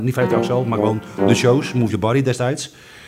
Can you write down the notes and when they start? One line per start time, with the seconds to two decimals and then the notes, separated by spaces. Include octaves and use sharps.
0.21 F#3
0.30 A#2 F3 G3
0.74 G#2
1.18 G2 F#3 G#3